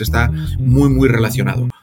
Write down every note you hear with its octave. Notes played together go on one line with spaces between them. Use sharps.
D#2
D#3
F1
C3
C2
A#1
C3
A#2
C3
B2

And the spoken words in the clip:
está muy, muy relacionado.